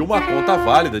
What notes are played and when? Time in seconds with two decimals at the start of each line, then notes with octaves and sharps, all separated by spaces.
0.14 D4
0.21 F#4
0.27 F4